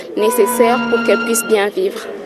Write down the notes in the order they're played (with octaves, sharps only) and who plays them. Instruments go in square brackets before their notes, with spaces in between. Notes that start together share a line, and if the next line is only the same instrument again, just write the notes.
[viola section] D3 A#3 [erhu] B4
[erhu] F6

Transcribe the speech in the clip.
nécessaire pour qu'elle puisse bien vivre.